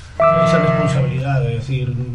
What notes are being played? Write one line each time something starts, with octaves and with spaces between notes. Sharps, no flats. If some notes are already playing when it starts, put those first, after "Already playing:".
D#3 F3 E5 D6 E6